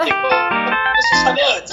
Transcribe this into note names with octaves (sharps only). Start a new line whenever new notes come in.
G4
F4 A4
G3 A#3 D#4 G4 A#4
A4 C5
G5
A5
A#5
F3 C4 D#4 A5 C6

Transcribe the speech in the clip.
tem como a pessoa saber antes.